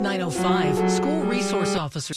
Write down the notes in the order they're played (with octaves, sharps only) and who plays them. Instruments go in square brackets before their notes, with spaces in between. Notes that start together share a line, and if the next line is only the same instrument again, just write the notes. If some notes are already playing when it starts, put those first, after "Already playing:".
Already playing: [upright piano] B3 C4 F#4
[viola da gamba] F#3 [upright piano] F4
[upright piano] F#4
G#4
[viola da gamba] F#3 [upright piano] A4
[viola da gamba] G3 [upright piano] G#4
[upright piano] G#4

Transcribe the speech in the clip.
905. School resource officers